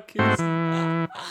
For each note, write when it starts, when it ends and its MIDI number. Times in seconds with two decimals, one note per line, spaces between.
0.19 0.35 44
0.19 0.35 57
0.19 0.35 60
0.19 0.35 66
0.19 0.35 72
0.39 1.05 52